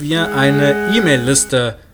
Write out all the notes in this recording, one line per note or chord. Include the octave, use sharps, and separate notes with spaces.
G#3 F#5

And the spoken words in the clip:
wir eine E-Mail-Liste